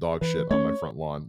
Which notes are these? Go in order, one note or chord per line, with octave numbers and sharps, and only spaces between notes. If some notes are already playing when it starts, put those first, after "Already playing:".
E3 B4
A3 C#4 C#5